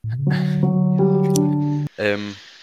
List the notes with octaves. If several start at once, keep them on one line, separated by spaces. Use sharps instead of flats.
A2
B2
C#3
D3 F#3
F#3
G3
D4